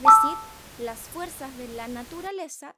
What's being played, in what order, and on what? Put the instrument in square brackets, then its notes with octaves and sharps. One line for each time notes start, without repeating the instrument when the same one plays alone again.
[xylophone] A5 D6 E6